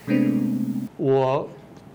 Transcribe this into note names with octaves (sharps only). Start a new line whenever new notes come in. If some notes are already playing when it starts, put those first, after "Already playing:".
C3 G#3 A3 B3 C4 D4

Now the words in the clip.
我。